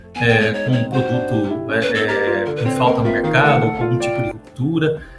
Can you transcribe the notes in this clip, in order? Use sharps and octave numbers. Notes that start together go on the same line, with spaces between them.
B3 G#5
G5
G#3
C#5
D#4 C#5
C4 C#5
F#4 C5
D4
G4
E4
C#4
B4
A#3
A4
G4 A#4
F4
D3 A#4
B4
C4 C#5
B4
A#3 A#4
F4 E5
D#3 F5
A3 F#5
A4
F4
D5 G5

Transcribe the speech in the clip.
é, com um produto é, é, em falta no mercado, ou com algum tipo de ruptura.